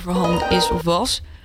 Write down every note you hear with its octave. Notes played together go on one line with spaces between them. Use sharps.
B4
D#5
A#5
G5
A#4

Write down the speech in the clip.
voorhanden is of was.